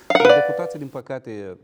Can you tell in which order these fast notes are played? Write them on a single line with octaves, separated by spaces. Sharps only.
F5 F#5 A#4 B4 D5